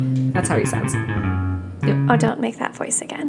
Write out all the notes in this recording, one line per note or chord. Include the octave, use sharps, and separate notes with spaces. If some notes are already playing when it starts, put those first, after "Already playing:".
Already playing: C3
A2
G#2
A2
C3
A2
C3
A2
G#2
E2
F#2
C#3
D#3